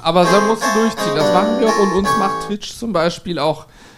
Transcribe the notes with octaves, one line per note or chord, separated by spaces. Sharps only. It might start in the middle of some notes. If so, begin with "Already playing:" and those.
D#3 A3 C4 G4 G#4 C5
A#3 C#4 C5 C#5 E5 A5
C#3 G#3 C4 D#4
B1 G2 G3 D4 F#5
C#4 F4 A4 A#4
A1 C#4 G4 C#5 C#6